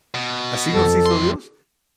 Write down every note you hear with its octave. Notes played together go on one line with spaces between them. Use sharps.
B2
F2 A4
A2 C6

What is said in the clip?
¿Así nos hizo Dios?